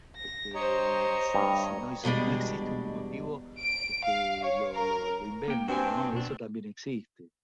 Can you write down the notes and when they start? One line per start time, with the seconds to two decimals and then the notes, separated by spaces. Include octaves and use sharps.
0.17 A#6
0.55 G4 C5 C#5 D#5 A#5
1.34 G2
2.04 E2 B2 G3 G#3 D4
3.60 D7
4.05 F5
4.44 C#5
4.74 A#4
5.48 A#3 G5
5.68 G2 C4 F#4 G#5
6.13 B2 D4